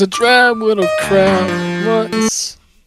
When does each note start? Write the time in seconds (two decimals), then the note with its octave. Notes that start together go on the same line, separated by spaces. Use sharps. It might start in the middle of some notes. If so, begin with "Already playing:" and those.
0.14 D6
0.82 D#5
1.03 D2
1.27 G2
1.48 F3
2.12 A3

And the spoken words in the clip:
a drab little crab once.